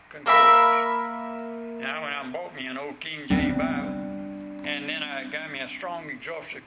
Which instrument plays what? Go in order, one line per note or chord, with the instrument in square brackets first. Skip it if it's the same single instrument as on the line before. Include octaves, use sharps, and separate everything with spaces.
[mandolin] A#3 A#4 E5 B5
[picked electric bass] G3 B3 C4 D4